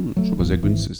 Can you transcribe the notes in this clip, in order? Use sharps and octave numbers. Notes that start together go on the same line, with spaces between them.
F#3 A3
A1 E2 F3
G#1 E3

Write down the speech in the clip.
Schon mal sehr günstig.